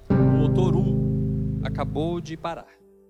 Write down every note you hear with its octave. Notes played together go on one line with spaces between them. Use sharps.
G#1 C3 G3